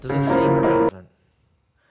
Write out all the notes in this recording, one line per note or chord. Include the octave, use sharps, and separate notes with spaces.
C#3
F3 A#3 C#4 E4
C#3
F3 A#3 C#4 E4